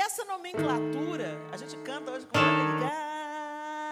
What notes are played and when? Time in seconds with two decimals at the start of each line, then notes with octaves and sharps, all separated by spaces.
0.54 D#3 A3
2.34 D#3 D4 D#4 A4 C#5